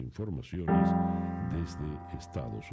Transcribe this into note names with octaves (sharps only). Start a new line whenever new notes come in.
F2 G3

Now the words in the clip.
informaciones desde Estados